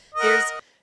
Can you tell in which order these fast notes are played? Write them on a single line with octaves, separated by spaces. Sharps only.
D#5 A#4 F#5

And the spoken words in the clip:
There's